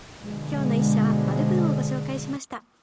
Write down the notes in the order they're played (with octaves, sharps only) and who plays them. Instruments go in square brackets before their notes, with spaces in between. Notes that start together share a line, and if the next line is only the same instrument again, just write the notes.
[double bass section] B2 D3 F3 G#3